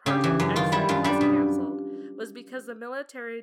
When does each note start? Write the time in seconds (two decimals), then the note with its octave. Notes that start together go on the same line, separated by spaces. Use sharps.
0.06 C#3 G4
0.24 E3
0.40 F#2
0.56 D#3 F4
0.72 G3 E4
0.89 F#2 F4
1.04 G3 D4
1.21 B2